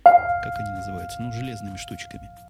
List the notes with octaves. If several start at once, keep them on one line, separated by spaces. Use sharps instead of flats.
F5